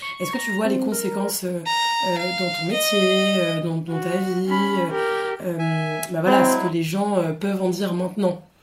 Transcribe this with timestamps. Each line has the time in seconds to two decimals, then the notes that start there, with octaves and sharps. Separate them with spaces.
0.02 C#6
0.33 A#5
0.65 C4
0.92 A#4
1.66 A#5
2.18 F5
2.73 D#5
3.90 F#4
4.48 C#4 B5
4.90 G4 A#4
5.59 E5 G#5
6.27 F#3 G#3 C4 E4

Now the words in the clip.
est-ce que tu vois les conséquences dans ton métier, dans, dans ta vie, bah voilà, ce que les gens peuvent en dire maintenant?